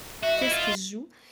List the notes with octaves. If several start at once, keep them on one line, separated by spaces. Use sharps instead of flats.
F#4 E5
E4 D#5
F4